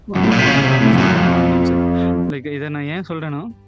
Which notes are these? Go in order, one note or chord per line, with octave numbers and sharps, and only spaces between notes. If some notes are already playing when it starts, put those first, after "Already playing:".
F#2
A2
A#2
C3
C#3
C3
A2
F2
F#2
F2